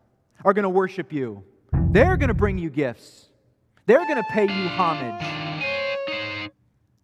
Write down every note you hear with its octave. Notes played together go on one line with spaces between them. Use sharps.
F#1 C2 F2 E3
A5
D4 F4 F5
D#3 D4
C5 C#5 G#5
D#4 C5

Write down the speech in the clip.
are going to worship you. They're going to bring you gifts. They're going to pay you homage.